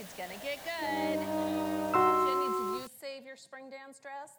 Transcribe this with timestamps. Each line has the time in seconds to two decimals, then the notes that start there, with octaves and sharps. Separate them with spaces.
0.81 G2 D#4
1.94 F#4 C6 E6